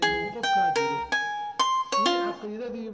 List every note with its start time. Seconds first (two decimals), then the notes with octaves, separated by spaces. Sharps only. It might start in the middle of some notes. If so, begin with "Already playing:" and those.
0.02 G#4
0.43 G5
0.76 A#4
1.12 G#5
1.59 C6
1.92 C#5
2.06 F4